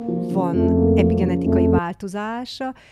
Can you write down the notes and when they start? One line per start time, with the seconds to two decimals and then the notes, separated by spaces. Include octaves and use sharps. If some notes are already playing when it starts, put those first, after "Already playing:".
Already playing: A#3
0.08 F3
0.31 C#3
0.53 F2 A3
0.77 A#3
0.99 F3
1.21 C#3
1.45 F2 A3